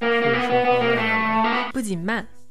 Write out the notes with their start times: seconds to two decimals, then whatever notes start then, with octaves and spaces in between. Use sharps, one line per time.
0.01 A#3
0.22 A#3
0.33 B3
0.50 B3
0.65 B3
0.81 A#3
0.97 A3
1.44 A#3
1.52 B3